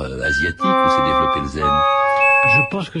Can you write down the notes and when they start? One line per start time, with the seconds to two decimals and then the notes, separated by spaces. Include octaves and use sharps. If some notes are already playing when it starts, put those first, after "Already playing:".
0.23 G6
0.60 C4 D6
1.62 C#5 G#5 D#6
2.21 E7